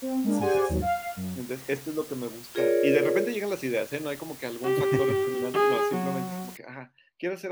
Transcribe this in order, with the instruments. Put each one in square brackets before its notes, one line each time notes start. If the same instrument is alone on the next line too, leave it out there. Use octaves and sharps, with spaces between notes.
[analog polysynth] C4
G#3 A#3 D4
G4 G#4 C5 D5 F#5 G#5
D#2 F#3
F5
F#2
[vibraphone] F4 G#4 A#4 C#5 D5
[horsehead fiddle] G4
G#4
F#3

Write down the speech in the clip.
Sí, sí, sí. Entonces, esto es lo que me gusta. Y de repente llegan las ideas, ¿eh? No hay como que algún factor determinante, no, simplemente es como que, ajá, quiero hacer